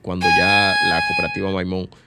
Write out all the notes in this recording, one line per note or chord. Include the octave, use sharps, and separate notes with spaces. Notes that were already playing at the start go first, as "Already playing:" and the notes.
G#5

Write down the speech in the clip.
cuando ya la cooperativa Maimón